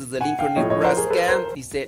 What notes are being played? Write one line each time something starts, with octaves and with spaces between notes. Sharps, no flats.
F#5 G#5
F5 G5
A2 F3 A3 C#5 D#5
C#5 D#5
A#4 C5
G#4 A#4
A4 B4
A#4 C5